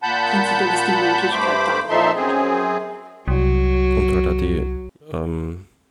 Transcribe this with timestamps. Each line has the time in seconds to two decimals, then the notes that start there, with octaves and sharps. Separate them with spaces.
0.03 A#2 F#5 A5 B5 G6
1.31 G2 A3 C5 B5 D6
1.89 A#2 F3 D#4 A4 E5 C6
2.16 F#2 C4 G#4
3.28 C2 F#3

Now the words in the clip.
prinzipiell ist die Möglichkeit da, dass man in Deutschland mehr kriegt. Und halt auch die, ähm,